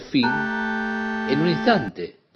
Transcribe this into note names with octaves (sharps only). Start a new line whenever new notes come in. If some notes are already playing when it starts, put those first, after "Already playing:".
A3 G4 A5 A#5 F#6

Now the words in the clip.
fin en un instante,